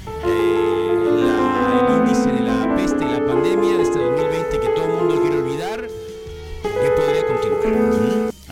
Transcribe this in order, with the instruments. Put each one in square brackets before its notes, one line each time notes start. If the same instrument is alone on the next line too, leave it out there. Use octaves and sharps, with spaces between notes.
[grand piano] A4
F4
G#4
A4
G#4
F4
D4
C4
C4
B3
B3
A3
B3
C4
E4
D4
G#4
A4
F4
G#4
F4
G#4
B4
A4
A4
A4
G#4
E4
F4
A4
G#4
B4
A4
A4
G#4
A4
G#4
A3
B3